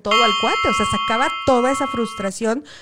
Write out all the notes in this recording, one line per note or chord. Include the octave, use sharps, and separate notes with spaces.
C#6 E6 C7 F7 G7